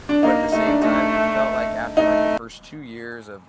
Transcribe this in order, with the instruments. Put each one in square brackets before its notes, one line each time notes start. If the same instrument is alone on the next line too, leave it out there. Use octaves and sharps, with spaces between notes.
[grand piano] D4
[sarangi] A#3 [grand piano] D#4
[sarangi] A3 [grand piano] D#4
[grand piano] D4
[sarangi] A3 [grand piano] D#4
[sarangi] A3 [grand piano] D#4